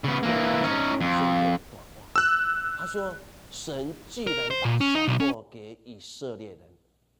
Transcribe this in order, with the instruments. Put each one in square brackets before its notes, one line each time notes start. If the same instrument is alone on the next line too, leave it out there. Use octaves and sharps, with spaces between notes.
[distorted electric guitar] C#3 B3
E3 A#3
C#4 D#4
F2
[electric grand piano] E6 F#6
[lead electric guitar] A#4
C5
A#2
C#4
D#4
B1
C#4